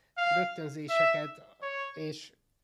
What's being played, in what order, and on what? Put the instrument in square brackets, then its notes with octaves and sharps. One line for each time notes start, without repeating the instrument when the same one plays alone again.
[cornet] F5
E5
C#5